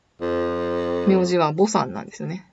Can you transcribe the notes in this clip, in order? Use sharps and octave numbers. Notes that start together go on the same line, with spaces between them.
F2